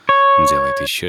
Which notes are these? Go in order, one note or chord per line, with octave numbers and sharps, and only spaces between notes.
C#5